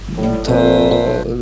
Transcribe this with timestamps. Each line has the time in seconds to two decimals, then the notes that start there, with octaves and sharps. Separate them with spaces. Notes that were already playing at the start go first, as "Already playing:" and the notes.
0.16 A2 G3
0.47 F2 A3 B4 C5